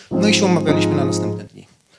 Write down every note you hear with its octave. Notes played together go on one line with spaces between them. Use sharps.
G#2 F3 G#3 C4 D#4
G#2 F3 G#3 C4 D#4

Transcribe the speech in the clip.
no i się umawialiśmy na następne dni.